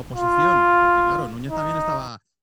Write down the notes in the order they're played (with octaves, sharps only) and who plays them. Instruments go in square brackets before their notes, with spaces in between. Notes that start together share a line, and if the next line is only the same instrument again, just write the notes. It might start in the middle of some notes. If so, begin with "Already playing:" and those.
[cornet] F4
D#4